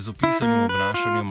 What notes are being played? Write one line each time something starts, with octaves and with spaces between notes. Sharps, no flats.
E4
A#3
B4
F4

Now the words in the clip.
z opisanim obnašanjem